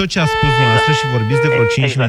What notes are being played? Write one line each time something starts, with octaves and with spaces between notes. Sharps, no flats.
A4
A#4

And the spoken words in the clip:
tot ce a spus dumneavoastră și vorbiți de vreo 5 Exact.